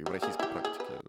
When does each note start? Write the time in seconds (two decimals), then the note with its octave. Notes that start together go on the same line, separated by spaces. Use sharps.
0.06 G3
0.22 A#3 G#4
0.39 E4 G4
0.65 G#4
0.80 B4